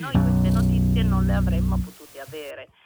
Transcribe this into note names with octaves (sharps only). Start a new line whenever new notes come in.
B1 F#2